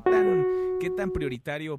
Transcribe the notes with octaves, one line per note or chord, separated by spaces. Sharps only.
F#4